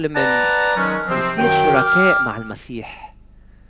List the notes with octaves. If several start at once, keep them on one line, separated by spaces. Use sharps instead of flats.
B4 D5 F#5 A5 A#5
D#3 F#3 G#3 C#4
C3 F3 C4
F#2 D#3 G5
G5 D6 F6